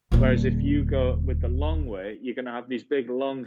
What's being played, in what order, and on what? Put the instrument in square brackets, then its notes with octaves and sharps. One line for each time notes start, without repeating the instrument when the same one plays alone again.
[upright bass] D#1 D3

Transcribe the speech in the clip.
Whereas if you go with the long way, you're going to have these big, long,